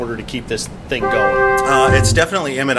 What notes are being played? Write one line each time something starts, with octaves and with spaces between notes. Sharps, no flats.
G4 C5
F#1 A2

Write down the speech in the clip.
order to keep this thing going? Uh, it's definitely Emmett.